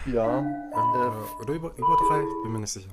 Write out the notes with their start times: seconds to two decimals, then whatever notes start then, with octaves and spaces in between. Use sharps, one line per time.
0.24 C#4 D4 F5
0.72 D#5 A#5 B5
1.79 A4 B5
2.00 E4 G4 G#4